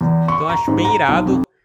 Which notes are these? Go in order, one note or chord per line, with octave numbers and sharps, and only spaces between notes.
E2
C#6
A#5
G#2
A#5
B1
F2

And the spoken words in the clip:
Então acho bem irado.